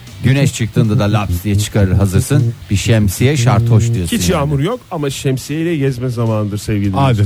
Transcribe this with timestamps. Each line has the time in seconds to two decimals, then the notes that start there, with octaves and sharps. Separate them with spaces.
0.24 C3
0.41 D#3
0.76 D#3
0.93 C3
1.11 A#2
1.29 F2
1.54 G#2
1.81 F2
1.92 A#2
1.97 G#2
2.15 C3
2.33 A#2
2.86 G#2
3.02 F2
3.20 G#2
3.38 A#2
3.46 C3
3.54 A#2